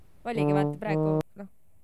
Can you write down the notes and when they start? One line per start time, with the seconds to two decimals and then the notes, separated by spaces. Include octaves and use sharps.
0.36 D3
0.87 D#3